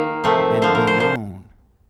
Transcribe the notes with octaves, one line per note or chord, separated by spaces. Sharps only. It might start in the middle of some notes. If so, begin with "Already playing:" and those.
Already playing: D#3 A#3
C3 F3 A3 C4
D3 F3 C4 C5
A#4
C5
A#2 C5